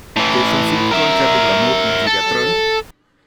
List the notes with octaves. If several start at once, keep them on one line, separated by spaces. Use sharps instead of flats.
A2 E3
A#4 E5
A4